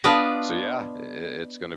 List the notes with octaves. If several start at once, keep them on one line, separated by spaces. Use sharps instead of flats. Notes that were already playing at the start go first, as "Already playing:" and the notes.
B3 D4 F4 B4 D5 D#5